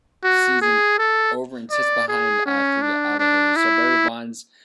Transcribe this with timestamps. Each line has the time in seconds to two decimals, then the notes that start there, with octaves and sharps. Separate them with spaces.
0.24 F#4
0.62 G#4
0.99 A4
1.71 D5
2.08 G#4
2.46 C#4
2.82 D4
3.20 D4
3.56 E4